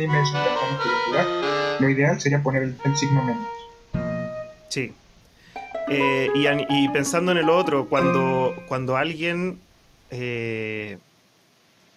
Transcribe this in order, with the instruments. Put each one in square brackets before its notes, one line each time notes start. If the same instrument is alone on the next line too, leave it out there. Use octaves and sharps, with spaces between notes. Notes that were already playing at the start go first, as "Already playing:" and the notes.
[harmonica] F#4 B5
D4 B4 F#5
A#4 C5
A#4 B4 F6
F3 D#5
D3 D4 G#4
[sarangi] A#4
[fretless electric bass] B2 F3 A#3 [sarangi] D#5
[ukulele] G5
E5
D4
B4
G#4
E5
G#5
D4
C#4
F4
G#5
D#4
[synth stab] F3 C4 C5 D6 D#6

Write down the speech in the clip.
email suplantando tu identidad, lo ideal sería poner el, signo menos. Sí. Eh, y, pensando en el otro, cuando, cuando alguien eh,